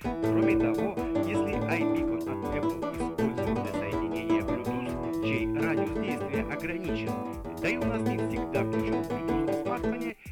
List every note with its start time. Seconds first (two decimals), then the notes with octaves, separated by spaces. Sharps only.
0.04 E3 B3
0.22 A2 A3
0.42 D3 G3
0.59 D3 A3
0.78 E2 A3
0.97 E3 B3
1.15 G2 D4
1.33 D3 E4
1.53 A2 B3
1.61 D4
1.70 E3 B3
1.81 D4
1.89 E2
2.08 E2
2.26 G2
2.42 D3 B3
2.52 D4
2.63 E3 E4
2.82 E3 D4
3.00 E2 B3
3.19 B2 A3
3.37 G2 G3
3.47 A3
3.55 G2 B3
3.65 E4
3.74 E3 D4
3.92 E2 E4
4.11 E3
4.30 G2 E4
4.48 B2 D4
4.66 B2 B3
4.85 E2
5.03 E3
5.22 A2
5.40 A2
5.58 D3 A3
5.77 G2 G3
5.95 D3 A3
6.08 B3
6.15 G2
6.20 G3
6.33 E3 A3
6.51 E3 D4
6.70 E3
6.88 A2 A3
7.06 G2 B3
7.25 G2
7.44 E2
7.62 E2
7.81 A2 A3
7.94 A3
7.99 A2
8.06 B3
8.18 E3 A3
8.36 E2 B3
8.55 A2 G3
8.73 E3 A3
8.87 A3
8.92 E3 B3
9.10 E3 B3
9.28 D3 B3
9.47 D3 G3
9.65 E3 G3
9.83 E3 A3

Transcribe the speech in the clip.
Кроме того, если iBeacon от Apple используют для соединения Bluetooth, чей радиус действия ограничен, да и у нас не всегда включен Bluetooth на смартфоне,